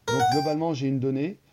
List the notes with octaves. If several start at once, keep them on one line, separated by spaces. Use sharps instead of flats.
A#4
F#5
G5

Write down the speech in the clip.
Donc globalement, j'ai une donnée.